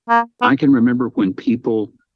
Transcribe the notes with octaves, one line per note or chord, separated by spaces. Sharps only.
A#3
B3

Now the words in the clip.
I can remember when people